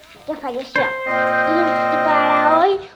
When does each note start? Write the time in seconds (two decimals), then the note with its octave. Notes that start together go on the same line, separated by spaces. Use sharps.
0.76 C5
1.06 A#2 C4 D#5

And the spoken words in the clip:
que falleció. Y, y para hoy,